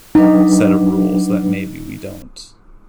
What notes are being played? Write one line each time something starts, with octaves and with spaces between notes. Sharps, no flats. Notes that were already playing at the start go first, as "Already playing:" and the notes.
F#3 D4 D#4 B4